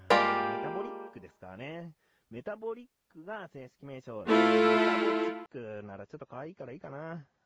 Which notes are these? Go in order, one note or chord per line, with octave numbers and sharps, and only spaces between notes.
G3 G#3 A#3 F4 G4
A3 E4 F4 A4